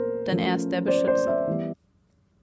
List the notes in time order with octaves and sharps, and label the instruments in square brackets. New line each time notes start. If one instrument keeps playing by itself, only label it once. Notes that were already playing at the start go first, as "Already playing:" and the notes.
Already playing: [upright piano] A#2 B3 A#4 C5
F3 A3 C#4
C5 D5
C5 D5
D5 E5
E3 G3 B3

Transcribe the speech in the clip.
denn er ist der Beschützer.